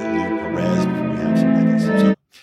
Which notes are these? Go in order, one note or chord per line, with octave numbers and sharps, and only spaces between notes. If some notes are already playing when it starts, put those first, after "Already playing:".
Already playing: A3 E4 G4 B4
C3 F#3 A3 D#4
E3 A3 C4
G3 D#4 A4